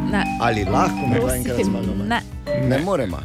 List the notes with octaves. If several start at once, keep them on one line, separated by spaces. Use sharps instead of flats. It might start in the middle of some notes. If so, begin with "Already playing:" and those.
Already playing: D3 G3 B3 D4
G5
F#5
E3 G3 D4 E5
F#5
G5
E5
E3 G3 D4
D3 F#3 C#4 D5